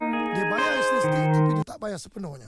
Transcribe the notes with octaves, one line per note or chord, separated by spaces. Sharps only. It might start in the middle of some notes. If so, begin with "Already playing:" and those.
Already playing: A#3 D#4
G#4
C5
D#3